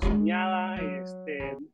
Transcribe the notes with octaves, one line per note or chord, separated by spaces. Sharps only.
F#3
G#3
F#3
C#3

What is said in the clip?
soñada, este,